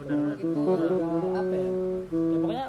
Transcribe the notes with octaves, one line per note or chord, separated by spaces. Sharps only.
D3
E3
D3
F#3
E3
F#3
E3
E3
F#3
E3